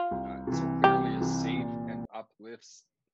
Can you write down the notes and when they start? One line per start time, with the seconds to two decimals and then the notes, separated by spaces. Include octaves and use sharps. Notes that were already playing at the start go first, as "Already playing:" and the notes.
Already playing: F4
0.11 C2
0.47 C3 E3
0.84 C2 G4
1.20 C3 E3
1.56 A#2